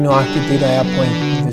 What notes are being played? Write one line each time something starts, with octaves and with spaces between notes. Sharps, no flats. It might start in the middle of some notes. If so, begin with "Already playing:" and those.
Already playing: D3 G3 D4 G4
F#3 G3
D4
E3
G4
F#3
D3
F#3 B3
E3 D4
D3 F#4